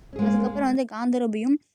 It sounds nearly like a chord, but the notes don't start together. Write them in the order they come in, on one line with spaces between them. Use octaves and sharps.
C#4 G#4 G#3 A#3